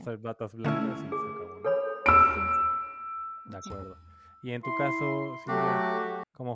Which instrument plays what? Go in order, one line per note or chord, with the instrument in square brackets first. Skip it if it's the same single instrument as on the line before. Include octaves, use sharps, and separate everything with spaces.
[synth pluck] D3 A3 [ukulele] C#4 E4
[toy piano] G#4
A4 C#5 B5
[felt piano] E6 D7
[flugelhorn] E4 [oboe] C6
[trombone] F#3 [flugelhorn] A3 [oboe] F#4 [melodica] G4